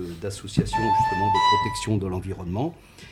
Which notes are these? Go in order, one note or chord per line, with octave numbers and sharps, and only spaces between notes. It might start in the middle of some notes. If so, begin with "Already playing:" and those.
A5
A5
B5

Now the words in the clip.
d'associations justement de protection de l'environnement.